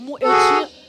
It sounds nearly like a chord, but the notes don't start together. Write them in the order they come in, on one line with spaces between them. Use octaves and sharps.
A4 F#4 G#4